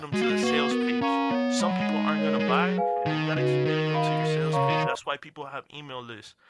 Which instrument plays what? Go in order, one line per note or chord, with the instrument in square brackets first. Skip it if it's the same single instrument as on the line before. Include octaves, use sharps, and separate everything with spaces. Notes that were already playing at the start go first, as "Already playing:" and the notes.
[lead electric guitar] G#3 [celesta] F#4
[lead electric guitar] A#3
G#3
[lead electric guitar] A#3 [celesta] B4 F#5 C#6
[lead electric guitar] B3 [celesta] A#4
[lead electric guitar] C#4 [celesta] F5 A#5 C#6
[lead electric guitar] B3 [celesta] C#5
[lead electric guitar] G#3 [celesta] F#5 B5
[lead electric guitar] F#3
G#3
[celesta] D#4
A#4 C#5
[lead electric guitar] G#3
[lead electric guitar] F#3 [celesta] G#4
[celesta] B4 F5 G#5
[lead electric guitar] D#3 [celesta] D#4
[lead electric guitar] C#3 [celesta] F#4 B4 D#5
[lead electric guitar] D#3 [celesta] A#4
[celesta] F5 B5
A#4
[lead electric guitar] C#3 [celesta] C#5 F5 A#5 C#6
[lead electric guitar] D#3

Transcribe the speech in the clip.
them to the sales page. Some people aren't gonna buy, but you got to keep getting them to your sales page. That's why people have email lists.